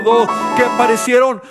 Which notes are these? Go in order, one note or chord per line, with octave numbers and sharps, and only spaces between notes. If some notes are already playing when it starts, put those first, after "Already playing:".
Already playing: A6
C#6
F#5
C#5 E5 C#6
B5
A5
B5
A5